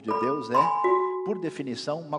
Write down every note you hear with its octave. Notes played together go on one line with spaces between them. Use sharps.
A4 B5
G#5 B5 C6
F#4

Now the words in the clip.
de Deus é, por definição, uma